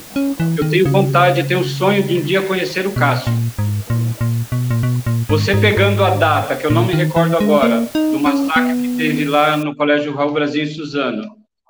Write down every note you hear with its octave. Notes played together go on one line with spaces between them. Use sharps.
C#4
E3
D#3
C#3
B2
A#2
G#2
A#2
A#2
B2
A#2
B2
A#2
G#2
G#2
G#2
A#2
D#3
E3
G#3
A#3
D#4
C#4
B3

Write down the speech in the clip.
Eu tenho vontade, eu tenho o sonho de um dia conhecer o Cássio. Você pegando a data, que eu não me recordo agora, do massacre que teve lá no Colégio Raul Brasil em Suzano,